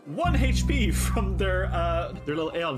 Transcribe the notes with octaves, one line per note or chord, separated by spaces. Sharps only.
E1 B1 E2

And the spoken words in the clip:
one HP from their uh, their little Aeon